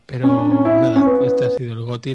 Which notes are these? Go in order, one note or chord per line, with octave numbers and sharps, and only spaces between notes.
C#4
D4
C#4
E4
C#4
B3